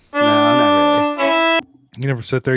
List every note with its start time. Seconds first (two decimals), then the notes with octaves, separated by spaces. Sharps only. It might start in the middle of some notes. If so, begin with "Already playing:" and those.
0.16 D4
1.19 C#4 E4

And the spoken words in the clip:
No, not really. You never sit there.